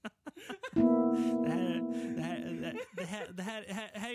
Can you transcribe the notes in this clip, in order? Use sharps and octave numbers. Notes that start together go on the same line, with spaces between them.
A#3 B3 E4